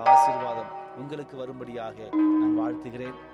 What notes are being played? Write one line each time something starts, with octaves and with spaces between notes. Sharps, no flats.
D5 D#5 G5 A#5 D6
D#4